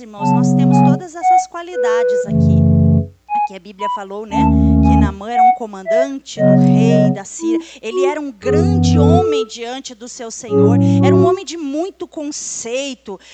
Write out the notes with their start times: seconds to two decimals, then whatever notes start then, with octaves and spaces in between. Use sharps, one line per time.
0.20 C#3 F#3 B3 A5
0.71 G#5
1.23 F#5
1.74 B4
2.26 F#2 C#3 E3 A3
3.29 G#5
3.80 B5
4.32 D#2 D#3 A3 C#4 A5
4.83 G#5
5.35 F#5
5.87 E5
6.38 C#3 F#3 B3 D#5
6.89 D#5
7.41 E4
7.93 F#4
8.44 F#2 E3 B3 G#4
8.95 A4
10.50 A2 F#3 C#4 G#4
11.02 F#4